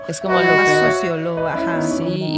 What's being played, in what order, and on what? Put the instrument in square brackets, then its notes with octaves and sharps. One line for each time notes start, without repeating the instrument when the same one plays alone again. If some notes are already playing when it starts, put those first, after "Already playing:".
Already playing: [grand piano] C#5 E5
E5
[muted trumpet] F#4 [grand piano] B4 D#5
[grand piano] D#5 F#5
D#5 F#5
D#5
C#5 E5
B4 D#5
C#4 E4
B3 D#4
C#4